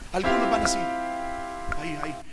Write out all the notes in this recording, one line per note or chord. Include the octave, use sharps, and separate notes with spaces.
C4 E4 F4 G4 E5 F5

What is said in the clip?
Algunos van así. Ahí, ahí.